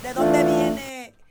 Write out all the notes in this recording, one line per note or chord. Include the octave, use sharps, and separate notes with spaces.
E3 A3 D4 F4